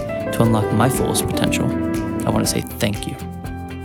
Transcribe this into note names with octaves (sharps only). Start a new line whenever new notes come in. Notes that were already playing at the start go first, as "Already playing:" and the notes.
Already playing: G2 D3 A3 D5
E5
C5
B4
G4
F#4
A4
F#4
A2 F#3 B3 D4 E4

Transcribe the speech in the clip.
to unlock my fullest potential, I want to say thank you.